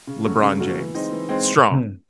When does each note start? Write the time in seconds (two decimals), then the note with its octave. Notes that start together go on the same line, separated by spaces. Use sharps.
0.07 C#3
0.25 F#3 A3 C#4 F#4
0.43 C#3
0.60 F#3 A3 C#4 F#4
0.77 E3
0.94 G#3 C4 D#4
1.12 E3
1.29 G#3 C4 D#4